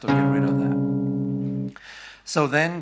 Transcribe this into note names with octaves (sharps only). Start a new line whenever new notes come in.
C2 F#2 C#3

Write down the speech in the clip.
to get rid of that. So then